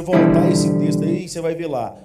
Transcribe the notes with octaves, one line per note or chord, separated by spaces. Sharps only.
B2 D3 E3 F3 G3 E4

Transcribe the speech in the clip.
voltar esse texto aí, você vai ver lá.